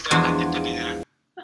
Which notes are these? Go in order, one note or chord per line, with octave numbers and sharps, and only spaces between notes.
E2 F3 G#3 D4 F#4